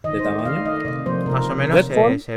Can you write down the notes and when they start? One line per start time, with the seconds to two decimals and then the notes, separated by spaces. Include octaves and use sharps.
0.04 D#3 D#5
0.19 C5
0.25 A3 D5
0.39 D#5
0.45 D#3 F5
0.65 A3 D#5
0.85 C3 D5
1.06 F3 A#3 C5
1.26 C3 A#4